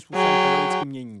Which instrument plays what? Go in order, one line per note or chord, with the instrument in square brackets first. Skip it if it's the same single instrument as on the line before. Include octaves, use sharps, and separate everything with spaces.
[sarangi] F#3 [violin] G#4 G5